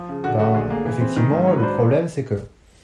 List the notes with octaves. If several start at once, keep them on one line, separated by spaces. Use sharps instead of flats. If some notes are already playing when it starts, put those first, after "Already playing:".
Already playing: F3
C#3
D3 F#4
A3 F#4
D3 G#4
A#3 G#4
E3
C4
D#3
G#2
F#3 C#5
B4
D4 C5
F3 C#5